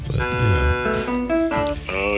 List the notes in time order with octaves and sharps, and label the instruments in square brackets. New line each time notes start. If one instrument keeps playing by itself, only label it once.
[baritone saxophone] B2
[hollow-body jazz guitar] A3
B3
E4
[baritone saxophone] A2 [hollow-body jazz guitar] D4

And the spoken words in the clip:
But you know, Oh